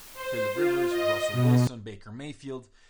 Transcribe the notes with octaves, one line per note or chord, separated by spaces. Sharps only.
C5
F4
D#5
B2